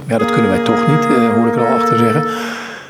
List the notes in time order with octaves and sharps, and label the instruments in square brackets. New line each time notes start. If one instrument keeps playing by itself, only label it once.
[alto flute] A#3 [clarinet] G#4
[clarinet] A4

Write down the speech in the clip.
Maar ja, dat kunnen wij toch niet, uh, hoor ik er al achter zeggen.